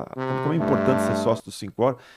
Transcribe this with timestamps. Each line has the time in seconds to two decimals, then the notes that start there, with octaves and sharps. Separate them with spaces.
0.17 C3
0.59 G2 A3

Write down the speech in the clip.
como, como é importante ser sócio do Sincor